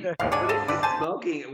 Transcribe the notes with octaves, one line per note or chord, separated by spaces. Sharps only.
D#2 A2 E3 F5
G#2 D4 C#5 D5 G#5
A4 D#5
G2 D3 B4 D5
C5 G#5 A5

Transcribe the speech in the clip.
what is he smoking?